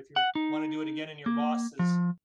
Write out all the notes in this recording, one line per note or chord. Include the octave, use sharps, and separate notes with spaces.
F#5
D#4
A#3
F3